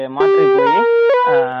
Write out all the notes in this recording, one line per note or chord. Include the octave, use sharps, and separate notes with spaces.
G4
B4
A#4
C#5
B4